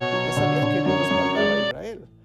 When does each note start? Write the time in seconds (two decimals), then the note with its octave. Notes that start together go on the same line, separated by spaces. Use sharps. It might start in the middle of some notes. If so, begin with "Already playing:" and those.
Already playing: B2 C#5
0.13 F#3
0.37 D3
0.62 D3
0.86 F#2 C#5
1.11 F#2
1.36 G#3 D5